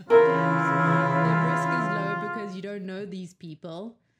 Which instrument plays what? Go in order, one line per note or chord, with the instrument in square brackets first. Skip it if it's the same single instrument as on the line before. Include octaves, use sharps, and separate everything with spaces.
[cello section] C#3 E3 [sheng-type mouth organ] E4 [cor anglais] F4 [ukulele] A#4